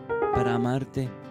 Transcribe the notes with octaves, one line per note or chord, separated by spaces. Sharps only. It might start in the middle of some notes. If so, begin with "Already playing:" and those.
A#4
G#4
G4